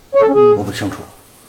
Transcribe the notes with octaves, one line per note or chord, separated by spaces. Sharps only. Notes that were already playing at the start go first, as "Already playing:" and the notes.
C#5
A4
C#4
G#4